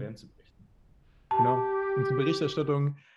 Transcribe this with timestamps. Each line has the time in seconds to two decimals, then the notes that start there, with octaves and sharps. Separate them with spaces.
1.31 G4 A5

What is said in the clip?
WM zu berichten. Genau. Und zur Berichterstattung